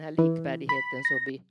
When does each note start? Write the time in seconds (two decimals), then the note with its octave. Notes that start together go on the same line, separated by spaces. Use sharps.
0.18 E3
0.69 B5
1.05 A#6